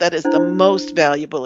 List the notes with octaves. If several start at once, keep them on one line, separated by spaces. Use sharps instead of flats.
D4 E4 C5